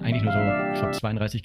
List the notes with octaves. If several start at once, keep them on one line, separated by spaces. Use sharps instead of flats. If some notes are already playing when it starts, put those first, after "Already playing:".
Already playing: C3 E3 G3
E5
F5
A#2 G3 D4 E5
D5
G4
C3 E5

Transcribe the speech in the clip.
eigentlich nur so, ich glaube, 32